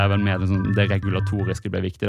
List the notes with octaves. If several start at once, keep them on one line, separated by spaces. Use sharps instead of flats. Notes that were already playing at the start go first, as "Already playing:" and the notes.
Already playing: G2
G2
A2
G2
A2
G2
A2